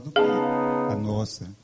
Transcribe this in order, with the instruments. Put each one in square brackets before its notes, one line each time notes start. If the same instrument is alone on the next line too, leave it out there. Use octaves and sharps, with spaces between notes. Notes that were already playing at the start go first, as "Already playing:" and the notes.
[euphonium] C#3 [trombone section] B3 D#4 [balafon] G#4 [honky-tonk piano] F5 A5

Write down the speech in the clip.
do que a nossa